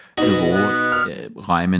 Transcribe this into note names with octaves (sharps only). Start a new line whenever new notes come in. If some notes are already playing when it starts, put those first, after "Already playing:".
B2 D#4 F#4
B3
F6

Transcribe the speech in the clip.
Büroräume